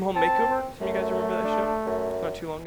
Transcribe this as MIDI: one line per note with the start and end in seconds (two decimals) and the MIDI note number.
0.16 0.70 60
0.16 0.56 81
0.81 1.37 42
0.81 2.31 57
1.45 1.74 62
1.86 2.36 42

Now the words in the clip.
Home Makeover. Some of you guys remember that show? Not too long